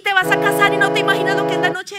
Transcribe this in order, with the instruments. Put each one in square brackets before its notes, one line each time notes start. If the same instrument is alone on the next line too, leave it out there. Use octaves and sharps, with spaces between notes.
[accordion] C#3 E3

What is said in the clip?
te vas a casar y no te imaginas lo que es la noche